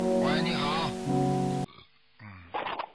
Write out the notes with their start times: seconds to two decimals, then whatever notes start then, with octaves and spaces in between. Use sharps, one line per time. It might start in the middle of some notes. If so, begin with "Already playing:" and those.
Already playing: F#3 A#3 E4 A#4 C#5
1.06 C#3 F#3 B3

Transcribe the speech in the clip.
喂，你好，嗯，